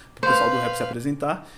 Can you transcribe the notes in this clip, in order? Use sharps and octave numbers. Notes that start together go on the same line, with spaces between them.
B4 C5 F5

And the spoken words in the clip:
para o pessoal do rap se apresentar.